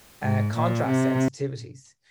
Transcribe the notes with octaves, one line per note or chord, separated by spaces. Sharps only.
G#2
A#2
C3